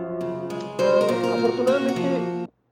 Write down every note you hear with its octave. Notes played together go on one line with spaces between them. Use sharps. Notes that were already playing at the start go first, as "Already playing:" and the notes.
Already playing: F#2 F3
C#3
G#3
F#3 C5
A#4
A#2
A#4
A#2
F#4
A#3 F#4
F#4
F3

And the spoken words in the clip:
Ah, afortunadamente